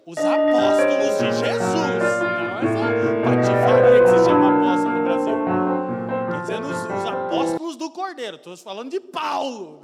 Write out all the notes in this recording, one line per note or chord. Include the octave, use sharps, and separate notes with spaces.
D4 D#5
D#5
D4
D#5
G3
D#5
C4 C#5
G#3
A#2
A#3
F#3
A#3
F4 D5
F4
F4
A2
A#3
A2
B2
D#5
G3
D5
B3
C5
B3 B4
F4
F#3
E4
F#3 D4
A#3
A#3
A#3
C4
A3
F#3
C4
A#2
C4
F3
A3
F3
G3
C4
E3